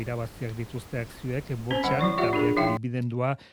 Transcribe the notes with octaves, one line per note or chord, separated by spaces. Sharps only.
C4 C#4 C5
D3 G3 F#5
F3 E4 D5 C#6
F4 G4 D5 E5 F#5
D4 G#4 A#4
F3 D#4 E4 E5 F5 G5